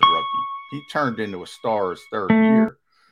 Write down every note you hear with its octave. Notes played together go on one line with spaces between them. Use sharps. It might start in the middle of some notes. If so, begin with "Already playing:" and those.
C#6
A3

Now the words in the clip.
a rookie. He turned into a star his third year.